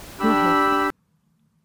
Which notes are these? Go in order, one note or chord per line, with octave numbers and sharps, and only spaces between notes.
D4 G4 B5 E6